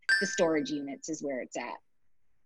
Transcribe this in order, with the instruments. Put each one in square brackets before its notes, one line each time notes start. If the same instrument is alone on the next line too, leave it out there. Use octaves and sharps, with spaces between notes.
[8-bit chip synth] G6 A6